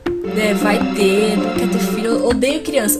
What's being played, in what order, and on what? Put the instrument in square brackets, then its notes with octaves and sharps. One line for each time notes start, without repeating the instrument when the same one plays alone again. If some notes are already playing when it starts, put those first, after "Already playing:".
[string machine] F#3 G3 F5 E6